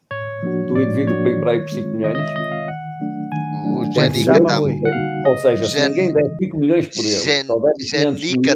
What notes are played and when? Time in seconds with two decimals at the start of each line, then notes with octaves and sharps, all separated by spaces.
0.11 A2 C#5
0.43 F3 A#3 D4 F#4
0.75 A2 D5
1.07 F3 A#3 D4 F#4 C#5
1.39 D#3
1.72 G#3 C4 F4
2.04 D#3 D#5
2.15 D#5
2.19 E5
2.36 G#3 C4 F4 D#5
2.52 F5
2.68 D#3 F#5
3.00 F#3 A3 D4
3.32 D#3 G#5
3.64 F#3 A3 D4
3.97 D3
4.28 G3 A#3 D#4 F#4
4.61 D3
4.85 F#5
4.92 G3 A#3 D#4 F#4 F5
5.25 C#3 D#5
5.57 E3 G#3
5.89 C#3
6.21 E3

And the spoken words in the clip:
do indivíduo para ir para aí por 5 milhões. o Quanto já Jenica não Tamo. foi? Ou seja, se Gen- ninguém der 5 milhões por ele, Gen- só der 500 Genica